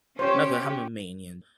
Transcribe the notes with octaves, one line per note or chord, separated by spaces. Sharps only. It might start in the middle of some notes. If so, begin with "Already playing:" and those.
C#4 G4 C5 C#5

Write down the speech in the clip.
那可是他们每年